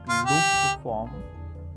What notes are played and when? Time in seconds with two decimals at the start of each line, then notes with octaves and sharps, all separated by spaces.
0.09 F4
0.25 G4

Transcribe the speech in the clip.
loop to form